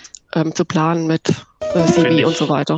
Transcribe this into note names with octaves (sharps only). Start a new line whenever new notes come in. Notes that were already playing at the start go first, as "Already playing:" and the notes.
D#5
D5
E4
F4
B4